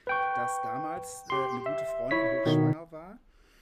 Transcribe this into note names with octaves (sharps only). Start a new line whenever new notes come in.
B4 G5 C#6
G4 C6
E5
E4 C#5 B6
B2 D#3